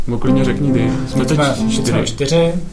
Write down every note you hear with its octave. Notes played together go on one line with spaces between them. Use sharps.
G2 D3 G3 C4
C3 E3 C4
C3 A3 C4
E2 C3 A3 C4